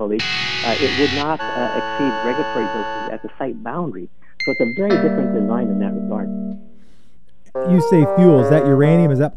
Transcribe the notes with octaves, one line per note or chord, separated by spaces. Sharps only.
F#4 G#4
A2 C#5 A5 F#6
C7
G3 A#3 E5
C3
A#4
G3
C#3
D3